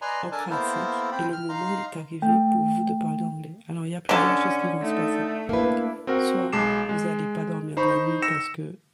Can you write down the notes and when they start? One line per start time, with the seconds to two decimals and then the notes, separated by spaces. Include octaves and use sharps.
0.02 B4 D5 D#5 G#5 A#5 C6
0.32 D4 A4 A#4 G#5 A5
0.50 A#3 B3 E4 A4 A#4 C5
1.12 C4 G5 B5
1.33 F6
1.49 D#4 F5 A#5 C6
2.22 A3 G5
4.09 D3 C#4 A5
4.82 A3 D#4 A4 D5
5.49 A#3 D4 E4 B4
6.07 C4 F#4 A#4 F#5
6.52 B1 G#3 A5 D6 C7 E7
6.89 G#3
7.77 D#4 C5 A#5 B5 C#6
8.22 E6 A#6 C#7 E7